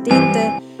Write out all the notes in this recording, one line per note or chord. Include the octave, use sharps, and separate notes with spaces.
G2 E3 G3 C4 G#5